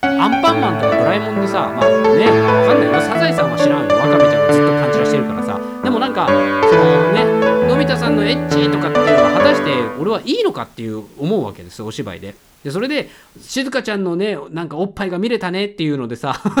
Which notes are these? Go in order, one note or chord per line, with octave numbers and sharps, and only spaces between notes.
C#4 F#5
G5
A2
F#5
D5
A2 E5
G3
A3 C#5
A4
A2 A4
B4
D4 D5
F#5
E3 E5
D5
D4 C#5
D5
D3
D5
D3
A3
B3
G2
G2 C#5
A4
E3 B4
A3 A4
C#5
B4
E2
C#5
D4
D3
B3 D5
E5
D5
G2 C#5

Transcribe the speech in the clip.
アンパンマンとかドラえもんでさ、まあね、まあわかんないよ。サザエさんは知らんよ。ワカメちゃんはずっとパンチラしてるからさ。でもなんか、そのね、のび太さんのエッチとかっていうのは果たして俺はいいのかっていう思うわけです、お芝居で。で、それで、静香ちゃんのね、なんかおっぱいが見れたねっていうのでさ、